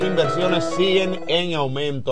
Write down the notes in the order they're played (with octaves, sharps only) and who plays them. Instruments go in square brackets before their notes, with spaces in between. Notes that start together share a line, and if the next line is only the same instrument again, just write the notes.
[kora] D#3 [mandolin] F#4
[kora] C#3 [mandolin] E5
[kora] D#3
[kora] E3 [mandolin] B3
[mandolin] C#5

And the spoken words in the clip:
inversiones siguen en aumento.